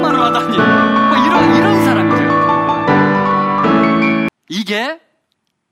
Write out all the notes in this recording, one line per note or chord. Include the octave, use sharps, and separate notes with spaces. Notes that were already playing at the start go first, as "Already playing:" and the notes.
Already playing: E3 B3 D4
E6
D6
B2 A3 C#4 F#6
D6
C#6
B5
A2 E3 B3 D4 A5
B5
E3 B3 D4 D6
C#6
A5
A5
D3 G3 B3 D4 B5
B5
C#6
D6
E3 A3 C#4 E6
C#7
D7